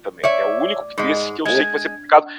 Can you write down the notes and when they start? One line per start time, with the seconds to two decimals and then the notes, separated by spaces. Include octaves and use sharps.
0.24 C#5 D5 E5 G#6
0.98 G#2 G#3
1.45 G#3 G#6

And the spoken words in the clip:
também. É o único que desse que eu sei que vai ser publicado.